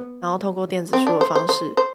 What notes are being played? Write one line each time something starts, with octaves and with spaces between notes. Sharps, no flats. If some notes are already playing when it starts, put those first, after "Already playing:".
Already playing: B3
C4
D4
C5
C5
C5
C5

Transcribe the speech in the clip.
然后透过电子书的方式，